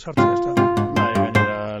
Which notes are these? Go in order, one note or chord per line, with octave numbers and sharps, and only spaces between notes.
G#2 C3 F4
G#2 C3 F4
G#2
G#2 C5
G2
G#2 C5